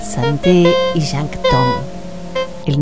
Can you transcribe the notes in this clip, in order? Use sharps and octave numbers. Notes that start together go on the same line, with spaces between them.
A#4
C#5
C5
C5
B4
C5